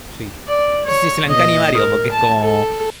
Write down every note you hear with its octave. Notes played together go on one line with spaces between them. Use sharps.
D5
C#5
D#5
A#4
A5
A4